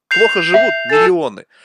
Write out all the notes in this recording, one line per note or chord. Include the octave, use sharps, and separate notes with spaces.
G6 C7 F7
E5
A4 G#5 A6 E7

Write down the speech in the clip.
Плохо живут миллионы.